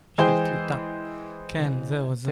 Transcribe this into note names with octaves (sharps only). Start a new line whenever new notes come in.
E3 G#3 G#4 C5 G5 G7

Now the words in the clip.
בשביל טיוטה. כן, אה, זהו, אז